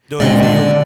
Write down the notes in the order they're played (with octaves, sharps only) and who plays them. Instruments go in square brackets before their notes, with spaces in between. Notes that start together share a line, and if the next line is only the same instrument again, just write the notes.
[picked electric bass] A#2 C#3 [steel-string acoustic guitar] G#3 F#5 G5 [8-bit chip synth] D5 D#5
[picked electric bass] D3 [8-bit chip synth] D5